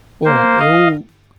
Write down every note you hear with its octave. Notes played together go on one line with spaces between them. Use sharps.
A#3 C5
D#5 F5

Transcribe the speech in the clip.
bom, eu